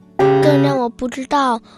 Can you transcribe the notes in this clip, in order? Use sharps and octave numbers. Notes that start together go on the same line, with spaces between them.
C#3 G4
C#3